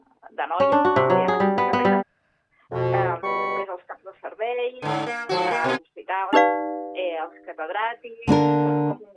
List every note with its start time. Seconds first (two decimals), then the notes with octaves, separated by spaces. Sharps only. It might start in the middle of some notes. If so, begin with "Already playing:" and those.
0.60 C#4
0.72 D4
0.85 F#4
0.96 C3
1.10 F#3
1.28 G#4
1.40 G3
1.58 B3
1.73 B3
1.85 G3
2.71 F2 B2
3.23 C#2 B2 G3 B5 C#6
4.82 G#2 D3
5.07 A#3
5.29 G#2 F3 F#4
5.51 A#3
5.64 B2
6.33 D#4 G4 B4 D5 F5
8.27 D3 A#3 D4 A#4